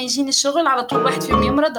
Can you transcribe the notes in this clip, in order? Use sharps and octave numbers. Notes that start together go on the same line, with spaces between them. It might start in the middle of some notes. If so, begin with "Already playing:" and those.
D#3 E3 F#3 A4 G#5
D2 G#2 C#3 G#4 C#6